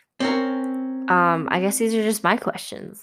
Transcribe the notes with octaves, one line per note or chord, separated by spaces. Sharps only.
C4 C#4 A#4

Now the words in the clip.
Um, I guess these are just my questions.